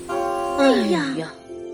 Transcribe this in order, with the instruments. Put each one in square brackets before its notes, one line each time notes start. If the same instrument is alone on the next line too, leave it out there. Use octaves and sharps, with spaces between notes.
[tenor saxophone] F4 [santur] G4 C#5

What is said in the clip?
哎呀呀，